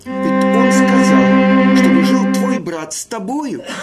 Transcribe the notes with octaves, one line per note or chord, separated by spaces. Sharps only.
G3 C4